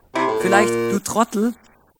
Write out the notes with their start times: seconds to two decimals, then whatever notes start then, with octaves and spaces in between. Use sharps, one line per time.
0.15 C3 E4
0.27 A2
0.40 A#2
0.52 F4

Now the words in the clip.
Vielleicht, du Trottel,